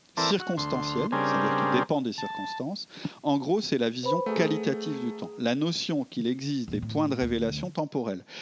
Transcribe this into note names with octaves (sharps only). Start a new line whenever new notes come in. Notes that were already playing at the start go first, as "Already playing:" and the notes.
E3 C4 A4 A#4 D5
F#4
D2 C6
C#3 G3 C4 D4 G#4 A#4
A5
B4 C5 B5
A3 G#4 A#4 F#5
E2 A#2
A2
D2